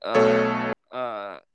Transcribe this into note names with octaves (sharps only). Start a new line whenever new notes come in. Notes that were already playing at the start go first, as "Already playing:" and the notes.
B1 B2 A3 A4 C#5